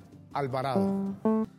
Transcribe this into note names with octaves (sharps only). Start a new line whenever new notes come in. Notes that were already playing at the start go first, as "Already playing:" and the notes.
G3
A3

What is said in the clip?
Alvarado